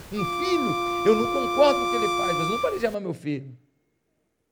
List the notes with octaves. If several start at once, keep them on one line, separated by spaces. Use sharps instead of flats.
F4 D6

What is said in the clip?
Um filho, eu não concordo com o que ele faz, mas eu não parei de amar meu filho.